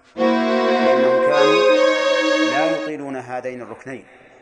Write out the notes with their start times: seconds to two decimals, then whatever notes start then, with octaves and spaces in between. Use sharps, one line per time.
0.19 A#3 E4 F#4 C5
1.33 G#4 C#5 D#6
1.73 D#4 C#5